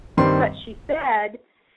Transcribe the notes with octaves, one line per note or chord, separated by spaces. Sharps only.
G2 D#3 G3 C4 C6